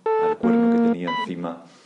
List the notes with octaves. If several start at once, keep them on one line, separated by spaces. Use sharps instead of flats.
A4
A#3
B5